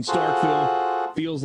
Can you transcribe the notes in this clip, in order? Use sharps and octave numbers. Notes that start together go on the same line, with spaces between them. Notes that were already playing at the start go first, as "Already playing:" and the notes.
F4 F#4 G#4 A4 C5 F#5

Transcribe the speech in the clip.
Starkville. Feels